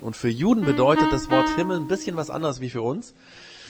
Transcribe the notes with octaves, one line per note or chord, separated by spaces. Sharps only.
D4
D#4
D#4